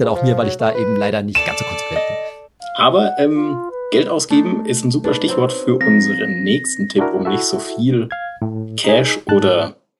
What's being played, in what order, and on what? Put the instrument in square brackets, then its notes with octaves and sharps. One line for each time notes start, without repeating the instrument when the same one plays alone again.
[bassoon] C#3
F3
F#3
A3
B4
[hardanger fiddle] A4 D5 [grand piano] E7
[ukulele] D#5
[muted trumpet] F5
F#5
F4
B4
[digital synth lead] A3 [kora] D4 D#4
[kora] D4 D5 [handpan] D#4 B4
[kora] F#3 B3 C4
[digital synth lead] F3 [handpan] C4 [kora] A#4 [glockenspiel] A#6
[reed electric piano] D4 E4 F#4 A#4
E4 F#4 A4 E5
F5 G#6
A2
D#4 G#4
G#2 A5 F#6